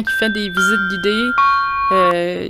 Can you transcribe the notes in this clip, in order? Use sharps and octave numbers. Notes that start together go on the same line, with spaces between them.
G6
F6
C#6